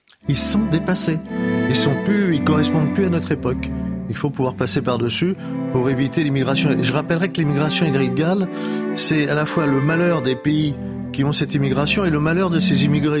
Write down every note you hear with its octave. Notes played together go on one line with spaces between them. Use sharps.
D2 D3 G3 C4 E4
A2 F#3 B3 E4 A4
F#2 E3 B3 D4
D2 C3 F#3
G2 F#3 A3
C3 E3 A3 C4 E4
C3 E3 G3
F#3 C4 G4
E3 A3 D4 F#4
G3 D4 A4 C5
E2 B2 G3
D2 C3 G3
F#2 F#3 A3